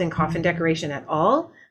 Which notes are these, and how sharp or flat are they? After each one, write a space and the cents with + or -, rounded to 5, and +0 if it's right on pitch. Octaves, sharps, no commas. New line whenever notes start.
E3 +15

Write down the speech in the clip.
in coffin decoration at all